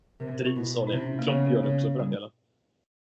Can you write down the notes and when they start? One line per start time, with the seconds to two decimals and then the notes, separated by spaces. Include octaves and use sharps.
0.20 C3 A#4
0.47 F4
0.56 B2 E4
0.87 E4
0.91 C3 D#4
1.00 C#4
1.19 A#3
1.28 C#3 B3
1.46 A#3
1.64 C#3
2.00 G3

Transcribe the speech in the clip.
drivs av det. Och Klopp gör det också för den delen.